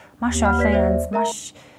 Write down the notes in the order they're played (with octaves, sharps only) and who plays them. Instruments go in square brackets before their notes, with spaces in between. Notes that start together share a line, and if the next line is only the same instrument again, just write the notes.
[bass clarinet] D#2
[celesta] F#5 B5 F6
B4 D5 B6
C5 D5 E5
A#4 E5 A#5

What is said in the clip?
маш олон янз маш